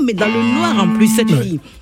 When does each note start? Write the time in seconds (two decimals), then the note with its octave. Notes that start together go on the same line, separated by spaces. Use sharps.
0.19 A3 C#5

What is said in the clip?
mais dans le noir en plus, cette Ouais. fille.